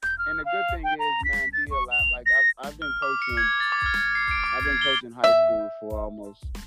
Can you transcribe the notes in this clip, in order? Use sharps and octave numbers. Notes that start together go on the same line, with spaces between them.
G6
F6
F5
G5
A#5
B6
A6
C#6
F7
A#6
F6
D6
C#7
G#6
A6
D6
F6
C7
D7
D6
G#6
G7
E5